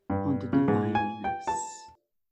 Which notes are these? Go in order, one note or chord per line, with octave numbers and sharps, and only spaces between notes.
G2
C#3
G#2
G#5
G5
A5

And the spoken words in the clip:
on the divine in us.